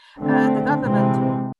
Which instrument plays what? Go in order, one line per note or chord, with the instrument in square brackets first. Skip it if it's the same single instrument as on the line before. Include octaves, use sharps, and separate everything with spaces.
[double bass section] D3 A3 C4
C3 E3 G#3 C4